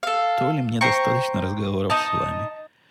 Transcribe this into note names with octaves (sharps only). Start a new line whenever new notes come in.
A4 F5
C5 G5 A#5 C#6
D#4 D#5 A5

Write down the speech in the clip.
то ли мне достаточно разговоров с вами–